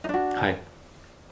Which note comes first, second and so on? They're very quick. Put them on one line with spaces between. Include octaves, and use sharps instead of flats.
D#4 D4 F#4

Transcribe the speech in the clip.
はい。